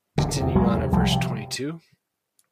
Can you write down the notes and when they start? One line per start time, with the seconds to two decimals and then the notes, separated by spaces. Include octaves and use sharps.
0.18 F#1 D3
0.36 E2 C3
0.55 F#1 F#3 G#3
0.74 E2 C3
0.92 C2 F3 G3
1.12 C3